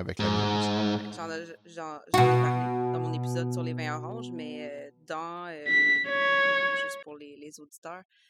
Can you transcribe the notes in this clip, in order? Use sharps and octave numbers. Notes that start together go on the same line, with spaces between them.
G#2
B2 F#4
B6
C#5